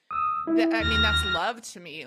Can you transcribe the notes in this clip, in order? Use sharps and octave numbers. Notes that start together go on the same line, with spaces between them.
D#6 E6
E4
D#2 F6 A#6